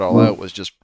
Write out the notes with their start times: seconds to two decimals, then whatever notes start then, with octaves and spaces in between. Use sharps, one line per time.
0.10 A#2 F#3 A3 A#3 D4 F4